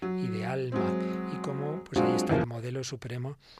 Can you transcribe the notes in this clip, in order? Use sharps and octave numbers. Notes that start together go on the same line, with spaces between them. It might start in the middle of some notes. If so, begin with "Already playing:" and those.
F#3
F#3 G#3 C4
F#3 G#3 C4 D4 F4 F#4
E2 C#3 F3 A#3